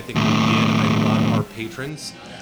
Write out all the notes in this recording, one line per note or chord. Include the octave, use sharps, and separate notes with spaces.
D#2 A2